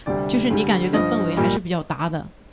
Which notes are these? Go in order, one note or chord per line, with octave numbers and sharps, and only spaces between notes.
D2 C3 G3 D5
D2 D3 G3
G2 F3 D#5
A#2 G3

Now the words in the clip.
就是你感觉跟氛围还是比较搭的。